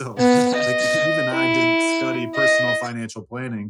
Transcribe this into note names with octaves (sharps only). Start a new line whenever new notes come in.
B3
D#5
E4
D#5